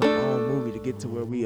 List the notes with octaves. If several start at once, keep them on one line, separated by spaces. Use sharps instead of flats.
A3 D4 A4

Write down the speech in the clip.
a long movie to get to where we